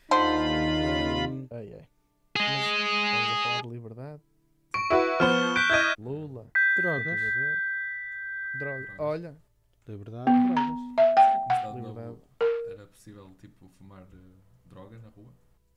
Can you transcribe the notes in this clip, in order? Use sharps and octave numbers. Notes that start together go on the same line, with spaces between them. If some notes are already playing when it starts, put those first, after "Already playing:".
D#2 D3 D#4 F4 C5 B5
G#4 D#5
C#6 D7
E4 F#4 B4
F3 B3 C5 F6 E7 G7
F#6 G6 B6 D7
E4 D#5 G6 G#6 D#7
G6 B6
B3
A#5
E5
G5
F#5
A#4